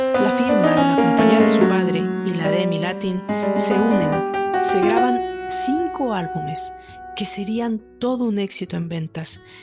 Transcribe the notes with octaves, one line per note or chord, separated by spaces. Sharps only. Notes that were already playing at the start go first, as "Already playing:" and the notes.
Already playing: C4
B3
D4
D#4
C#4
A#3
A3
G#3
F#3
G3
G#3
G3
G#3
B3
D4
G4
G4
F#4
G4
F4
F#4